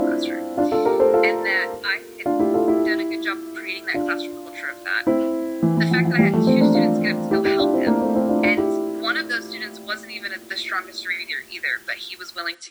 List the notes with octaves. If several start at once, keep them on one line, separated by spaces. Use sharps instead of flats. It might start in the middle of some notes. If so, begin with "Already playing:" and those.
Already playing: C4 D4 E4 F4
D4 F4
F4 A4
G4 A#4
A4 C5
F4 A4
D4 F4
E4 G4
F4 A4
E4 G4
D4 F4
C4 E4
E3
E3
F3
F3
E3 G3
F3 A3
A3 C4
A#3 D4
D4 F4
E4 G4
E4 G4
D4 F4
C4 E4
A#3 D4
A3 C4
C4 E4
D4 F4
D4 F4
E4 G4